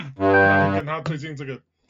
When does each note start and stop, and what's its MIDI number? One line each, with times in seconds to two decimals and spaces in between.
0.19 0.78 43
0.34 0.61 79